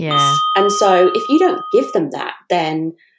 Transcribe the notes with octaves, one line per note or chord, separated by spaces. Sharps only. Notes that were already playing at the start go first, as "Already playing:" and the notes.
D#6 G7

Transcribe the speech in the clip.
Yeah. And so if you don't give them that, then